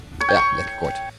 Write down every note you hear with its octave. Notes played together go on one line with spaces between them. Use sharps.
C#5
G5
C#6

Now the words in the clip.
Ja, lekker kort.